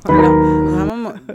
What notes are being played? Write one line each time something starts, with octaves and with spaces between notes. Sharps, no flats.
D#2 D#3 F#3 B4 B5
A#4 A#5